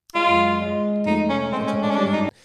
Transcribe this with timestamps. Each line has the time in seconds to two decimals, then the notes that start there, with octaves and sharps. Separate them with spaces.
0.15 G#3 F4
0.61 G#3
1.06 A3 D#4
1.30 C#4
1.52 G#3 C4
1.67 C#4
1.83 D4
1.91 C#4
1.97 G3 D4
2.13 D#4